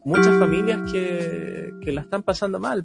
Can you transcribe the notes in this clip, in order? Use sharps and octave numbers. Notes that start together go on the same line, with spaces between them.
F#3 E4 G4 F6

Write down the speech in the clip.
muchas familias que, que la están pasando mal